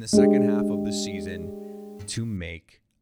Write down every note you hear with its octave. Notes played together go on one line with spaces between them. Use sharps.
G#3 D4 G4